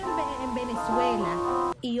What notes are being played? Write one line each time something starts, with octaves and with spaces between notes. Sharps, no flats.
C4 E4 A4
E5
D#4 F5 A5
F4 G#4 E5
D#4 F4 C#5
B3 C4 C5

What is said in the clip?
en, en Venezuela y